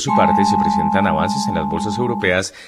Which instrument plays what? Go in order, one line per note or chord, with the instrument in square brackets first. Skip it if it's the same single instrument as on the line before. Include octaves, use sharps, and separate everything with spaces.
[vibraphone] G3 G#3 G#5 A5 C6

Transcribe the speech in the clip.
su parte, se presentan avances en las bolsas europeas